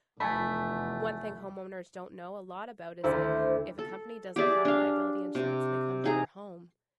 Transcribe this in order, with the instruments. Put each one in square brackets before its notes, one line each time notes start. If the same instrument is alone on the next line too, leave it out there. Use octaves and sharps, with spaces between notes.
[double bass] F1 E2 [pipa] A3 [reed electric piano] G#5 A5 B5
[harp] D2 E4 [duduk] C5
[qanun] A4
G4 G#4 D5 E5
D4 F5
C3
D#4 G#4 A#5